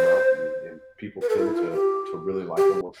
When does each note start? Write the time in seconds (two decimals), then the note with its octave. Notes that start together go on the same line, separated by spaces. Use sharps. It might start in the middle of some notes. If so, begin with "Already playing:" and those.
Already playing: C5
1.22 B4
1.29 A4
1.38 F4
1.46 E4
1.55 F4
1.73 G4
2.57 G4